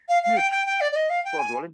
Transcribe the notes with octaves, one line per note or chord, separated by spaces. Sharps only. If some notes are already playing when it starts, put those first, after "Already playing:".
F5
F5
G5
G5
G5
D5
D5
D#5
F5
G5
G#5